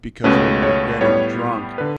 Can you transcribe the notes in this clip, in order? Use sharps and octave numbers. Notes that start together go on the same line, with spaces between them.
C#2 B2 A3 C#4 B4
C#5
A2 G3 B3 C#5
D3 B4